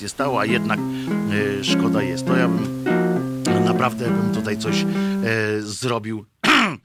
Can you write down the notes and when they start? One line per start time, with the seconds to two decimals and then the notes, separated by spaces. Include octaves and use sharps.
0.19 C3
0.48 E3 G#3
0.78 C3
1.07 E3 G#3
1.38 C3
1.68 F3 G#3 C#4
1.97 C3
2.27 F3 G#3 C#4
2.57 C3
2.86 F3 A#3 D#4 F#4
3.16 C3
3.46 F3 A#3 D#4 F#4
3.76 A2
4.06 E3 G3
4.35 A2
4.66 E3 G3
4.95 G3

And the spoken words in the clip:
nie stało, a jednak szkoda jest. To ja bym naprawdę bym tutaj coś zrobił